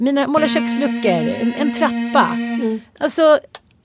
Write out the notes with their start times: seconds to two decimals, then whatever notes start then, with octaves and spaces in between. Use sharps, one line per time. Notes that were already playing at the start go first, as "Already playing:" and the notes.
0.37 A#3